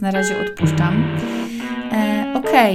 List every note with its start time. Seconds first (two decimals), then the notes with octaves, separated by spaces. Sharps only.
0.16 G#4 G6
0.60 F#2 D#3 E3 G3
1.22 A#3
1.61 B2
2.01 C#4
2.44 C#2 C#3 A4 D#5